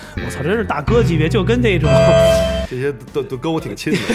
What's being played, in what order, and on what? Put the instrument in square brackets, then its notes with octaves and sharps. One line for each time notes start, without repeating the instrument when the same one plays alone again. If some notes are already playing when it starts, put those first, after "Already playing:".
[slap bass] F2
B1 C3 B3
[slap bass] C2 [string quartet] F2 E5 G6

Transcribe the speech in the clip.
我操，真是大哥级别，就跟那种这些都都跟我挺亲的，